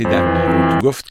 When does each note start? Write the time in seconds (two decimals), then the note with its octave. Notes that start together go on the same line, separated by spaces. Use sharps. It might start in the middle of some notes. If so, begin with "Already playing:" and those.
0.05 F2 C5
0.26 E3
0.47 F2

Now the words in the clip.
در بیروت گفت